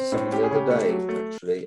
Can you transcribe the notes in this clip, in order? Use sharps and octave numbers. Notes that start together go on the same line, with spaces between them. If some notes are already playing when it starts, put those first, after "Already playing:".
Already playing: C4
A2
C#4 G4
G#4
C#3 G4
A3
F#3
A3